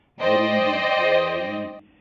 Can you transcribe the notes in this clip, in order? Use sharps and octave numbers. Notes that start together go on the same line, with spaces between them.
C5 D5 D#5 G5